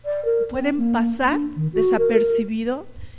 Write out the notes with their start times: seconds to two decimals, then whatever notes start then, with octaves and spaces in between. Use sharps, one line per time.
0.05 D5
0.25 A#4
0.51 C4
0.78 A#3
1.29 D4
1.56 D#3
1.73 F#4
1.98 A#4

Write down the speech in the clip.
Pueden pasar desapercibido